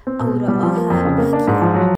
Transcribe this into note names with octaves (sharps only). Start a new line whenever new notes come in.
C4
B2
B2
G3
F3
A#3
F2
C#3
A#3
D4
G#2
F3
F#3